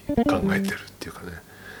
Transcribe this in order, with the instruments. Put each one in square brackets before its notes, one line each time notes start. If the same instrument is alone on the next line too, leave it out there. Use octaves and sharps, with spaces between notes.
[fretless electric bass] D4
A#3
D4
G#3
G3